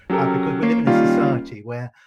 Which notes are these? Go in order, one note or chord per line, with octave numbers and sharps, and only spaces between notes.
F#3 C#4 G4 A4 A#4
A#3 C#5 C7
D#3 G3 A#3 C#4 F4